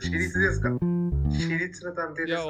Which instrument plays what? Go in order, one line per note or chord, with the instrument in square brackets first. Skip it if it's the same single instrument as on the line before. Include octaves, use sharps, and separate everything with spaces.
[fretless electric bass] F2
F#2
G#1
B2
F3
C#2
D2
E3